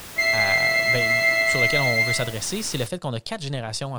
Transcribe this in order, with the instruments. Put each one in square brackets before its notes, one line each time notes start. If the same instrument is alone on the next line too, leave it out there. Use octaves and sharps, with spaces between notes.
[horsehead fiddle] E5 [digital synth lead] C7